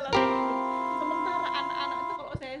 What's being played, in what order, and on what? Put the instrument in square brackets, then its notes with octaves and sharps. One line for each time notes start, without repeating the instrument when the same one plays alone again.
[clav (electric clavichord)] C4 G4 A#4 [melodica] E4 F4 F5